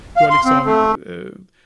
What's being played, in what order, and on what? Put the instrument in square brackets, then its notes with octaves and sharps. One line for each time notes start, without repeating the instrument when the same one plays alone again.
[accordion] F5
C6
C4
A3